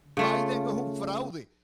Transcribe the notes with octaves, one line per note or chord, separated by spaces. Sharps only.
C#3 A3 F4